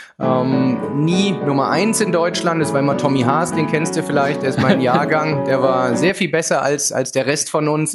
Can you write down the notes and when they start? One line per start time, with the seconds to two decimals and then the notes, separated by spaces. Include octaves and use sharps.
0.21 A2 E3 A3 E4
0.51 A2 F#3 B3 D4 F#4
0.81 D3 G#3 B3
1.11 A2 G#3 B3 D4 F#4
1.41 B2 G#3 B3 D4 F#4
1.71 D3 F#3 B3 E4
2.01 E3 A3 E4
2.31 F#3 A3 E4
2.62 C#3 E3 A3
2.91 B2 F#3 B3 D4
3.21 E3 B3 F#4
3.51 A2 E3 B3
3.81 F#3 C#4 F#4
4.12 B2 F#3 A3 C#4
4.41 A2 F#3 A3 D4
4.72 E3 A3 C#4
5.02 B2 G#3 C#4 E4
5.32 C#3 F#3 C#4
5.62 F#3 C#4 F#4
5.92 F#3 B3 D4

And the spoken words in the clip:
ähm, nie Nummer eins in Deutschland. Das war immer Tommy Haas, den kennst du vielleicht, der ist mein Jahrgang. Der war sehr viel besser als, als der Rest von uns.